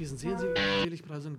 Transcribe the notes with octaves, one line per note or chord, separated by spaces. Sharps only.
A#3
B4
G2